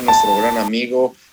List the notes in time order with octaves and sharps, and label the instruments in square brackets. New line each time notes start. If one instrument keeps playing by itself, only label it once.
[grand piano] A5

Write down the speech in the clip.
nuestro gran amigo